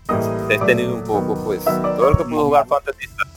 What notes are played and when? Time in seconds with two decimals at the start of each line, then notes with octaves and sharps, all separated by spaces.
0.09 A2 E3 G3 A#3 D#5 D#6
0.61 A#2 F#3 A3 D5 D6
1.14 D#3 F#3 B3
1.66 D#3 F#3 B3 E5 E6
1.84 D5 D6
2.01 C#5 C#6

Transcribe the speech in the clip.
se ha tenido un poco, pues todo el que pudo jugar Fantasy